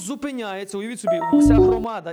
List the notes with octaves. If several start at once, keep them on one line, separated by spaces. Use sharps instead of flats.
E5
A#5
D4
G#1
F#4